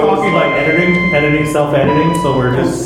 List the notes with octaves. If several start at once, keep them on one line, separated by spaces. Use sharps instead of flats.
C6
B5